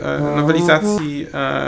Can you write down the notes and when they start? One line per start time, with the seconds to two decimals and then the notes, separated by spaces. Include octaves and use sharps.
0.16 D3
0.48 E3
0.58 F3
0.80 G#3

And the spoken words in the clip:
nowelizacji